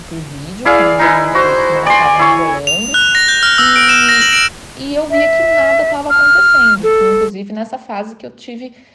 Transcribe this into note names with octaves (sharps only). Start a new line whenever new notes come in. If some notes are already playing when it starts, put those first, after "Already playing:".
E4 G#4 D5 F5
D#4 E4 B4 G#5
F#4 C5
D5 G#5 C6
E4 C#5
F7
F#6
A#6
G6
F6
E6
D7
E7
A#6
F#7
D7
E5
F6
A4